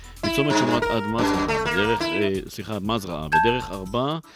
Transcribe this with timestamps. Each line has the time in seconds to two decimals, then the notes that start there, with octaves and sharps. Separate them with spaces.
0.23 E4
0.50 G2
0.82 A#4
1.18 F#2
1.48 A3
1.66 A#3
2.00 E4
3.32 A5 G6 G#6